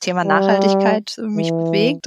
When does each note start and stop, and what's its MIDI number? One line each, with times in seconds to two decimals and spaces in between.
0.24 0.93 55
1.36 1.93 52